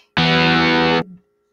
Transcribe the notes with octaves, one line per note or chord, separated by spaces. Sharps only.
E3 B3